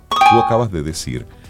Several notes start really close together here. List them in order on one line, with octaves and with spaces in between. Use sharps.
C#6 D#6 G5 G#5